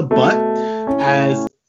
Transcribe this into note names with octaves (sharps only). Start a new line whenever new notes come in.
B2 A3
A2 C#4
A2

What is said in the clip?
But as